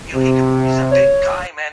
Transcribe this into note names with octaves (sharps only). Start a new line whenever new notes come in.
C3
C#5